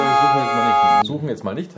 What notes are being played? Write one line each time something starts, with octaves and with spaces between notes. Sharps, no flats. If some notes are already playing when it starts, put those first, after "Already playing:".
Already playing: G#4 C#5 F5 G#5
G#4 C#5 F5 G#5